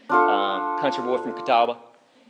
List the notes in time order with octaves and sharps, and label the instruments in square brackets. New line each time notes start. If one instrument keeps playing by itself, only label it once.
[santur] D4 F4 A4